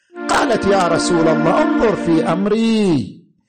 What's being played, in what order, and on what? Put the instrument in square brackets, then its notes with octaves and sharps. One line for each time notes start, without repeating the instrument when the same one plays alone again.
[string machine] A#3 D4 [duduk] F4